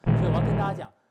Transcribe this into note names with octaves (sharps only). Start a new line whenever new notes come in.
A1 A#2 D#3 G#3